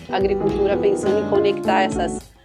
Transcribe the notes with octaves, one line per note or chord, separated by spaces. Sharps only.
B3 G4
F#4
G3 G4
E3 G#3 G#4
F#4
G3 G4
F3 B3 F4
D#3 D#4
G#3 D4
C#4
D3 D4
F4
A3 D#4
D4
C#4
D3 D4
F#4